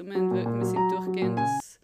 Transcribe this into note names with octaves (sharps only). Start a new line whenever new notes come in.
F#3
A#2
A#2
F#3
F#3 A#5
F#3
F#3
A#2
C#3 G#5